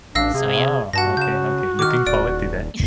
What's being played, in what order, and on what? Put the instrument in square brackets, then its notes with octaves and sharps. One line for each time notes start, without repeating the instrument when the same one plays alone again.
[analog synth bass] A1 [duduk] D4 [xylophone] F5 E6 A#6
[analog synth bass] C3 [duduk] G#4
[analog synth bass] G2 [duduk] F#4 [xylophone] F#5 A5 A#6
[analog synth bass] C#3 [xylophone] G6 E7
[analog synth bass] D#3 [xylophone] D6 F6
[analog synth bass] D#1 [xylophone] D5 D7